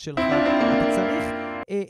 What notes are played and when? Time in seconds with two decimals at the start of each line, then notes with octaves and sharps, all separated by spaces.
0.17 C4 E4
0.32 D4 F4
0.45 C4 E4
0.59 A#3 D4